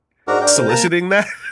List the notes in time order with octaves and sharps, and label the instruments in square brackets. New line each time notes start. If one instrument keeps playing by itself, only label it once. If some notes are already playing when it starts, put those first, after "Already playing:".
[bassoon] G#2 [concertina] D4 F#4 A#4
[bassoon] D4 [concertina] A#4 G5
[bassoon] C3
[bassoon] A#3 [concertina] A5 A#5